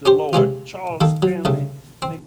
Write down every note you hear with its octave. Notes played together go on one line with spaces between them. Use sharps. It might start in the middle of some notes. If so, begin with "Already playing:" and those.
C#4 G4 C5
C3 G#3 C#4 F4
D#3 A#3 A4
F#3
C2 C#3 A3
C4